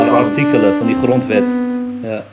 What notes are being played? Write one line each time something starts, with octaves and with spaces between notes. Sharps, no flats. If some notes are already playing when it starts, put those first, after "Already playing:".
Already playing: D4
D4
C4
B3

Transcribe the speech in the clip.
Een paar artikelen van die grondwet. Ja.